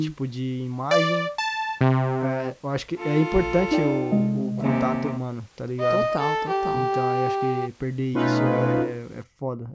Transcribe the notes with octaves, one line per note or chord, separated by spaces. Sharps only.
D5
A5
C3
F4 A4
A#1
D#4 D5 G5
C3 G#3 D#5
D#2 C3 E5 G#5
D#5
A4
G4
B2 A3 C#4 D#4 F4 B4